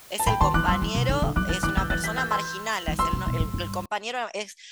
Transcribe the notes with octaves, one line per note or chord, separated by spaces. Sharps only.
A5
A2 G5 B5
D3 A5 C6
E3 D6 F#6
F#3 C6 E6
E3
C3
D3
D3
F#3 D6 F#6
E3 F#6 A6
E3 D6 F#6
D3 E6 G6
E3 F#6 A6
G6 B6
E6 G6
C6 E6
E3
D3 C6 E6
C3
B2
A2
G2